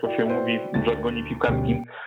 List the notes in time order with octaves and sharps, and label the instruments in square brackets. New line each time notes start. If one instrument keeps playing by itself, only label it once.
[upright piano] E4 [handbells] F#4 D5 G5
[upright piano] E4 B4 C5
D2 A6
[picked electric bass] D2 B2 [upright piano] G3 C#4 [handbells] G5